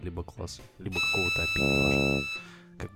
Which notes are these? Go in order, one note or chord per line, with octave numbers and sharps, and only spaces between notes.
E6
C#2